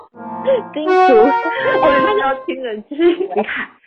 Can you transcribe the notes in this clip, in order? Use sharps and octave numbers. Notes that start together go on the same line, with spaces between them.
A2 F3 A#3
F#4
A#4
C3 D#3 A3 C5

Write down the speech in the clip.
金竹，哎、我需要听人去，你看